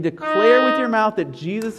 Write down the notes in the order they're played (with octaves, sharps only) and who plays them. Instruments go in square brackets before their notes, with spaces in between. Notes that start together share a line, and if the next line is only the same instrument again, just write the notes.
[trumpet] D#4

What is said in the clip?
declare with your mouth that Jesus